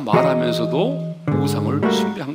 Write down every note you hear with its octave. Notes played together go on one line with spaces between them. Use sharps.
E3 F#4 G#4 A#4 D#5 A#5
G#2 D3
G3 A3 A#3 F#4 A#4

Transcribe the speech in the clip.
말하면서도 우상을 숭배한